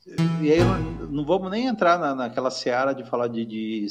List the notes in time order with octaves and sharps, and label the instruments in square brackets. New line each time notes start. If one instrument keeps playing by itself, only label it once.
[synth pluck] E3
G#1 A#2 B3 G#5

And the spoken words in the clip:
e aí eu não, não vamos nem entrar na, naquela seara de falar de, de